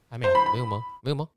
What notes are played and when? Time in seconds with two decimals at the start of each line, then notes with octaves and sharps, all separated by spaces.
0.24 C5
0.35 B5
0.46 B5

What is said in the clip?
还没。没有吗？没有吗？